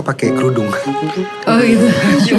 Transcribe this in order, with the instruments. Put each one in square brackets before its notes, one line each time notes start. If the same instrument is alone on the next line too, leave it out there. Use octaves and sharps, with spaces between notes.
[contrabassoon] C3 [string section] C#5
[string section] C#5
[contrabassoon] C#3 [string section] G#4
[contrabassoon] D#3
[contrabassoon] F#3 [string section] G#4
[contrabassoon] D#3 [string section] C5
[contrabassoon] C#3
C3
[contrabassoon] A#2 [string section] C#5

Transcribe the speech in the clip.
pakai kerudung Oh gitu. Lucu